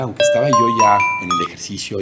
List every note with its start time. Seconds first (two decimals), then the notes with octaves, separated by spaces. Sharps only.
0.20 D5
0.53 C6
0.80 B5
1.00 D7
1.31 D#6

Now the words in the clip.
aunque estaba yo ya en el ejercicio,